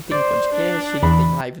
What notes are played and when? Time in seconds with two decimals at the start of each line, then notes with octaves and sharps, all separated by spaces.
0.11 C5 D5
0.53 D4
1.03 E2 B5